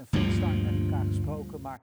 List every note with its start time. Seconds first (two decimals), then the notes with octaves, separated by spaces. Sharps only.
0.13 D2 G2 A#2 F3